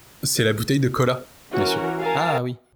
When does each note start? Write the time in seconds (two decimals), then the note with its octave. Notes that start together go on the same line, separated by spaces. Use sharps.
1.53 E3 C#4 F#4 A#4
2.00 A#4 F5 G#5 A5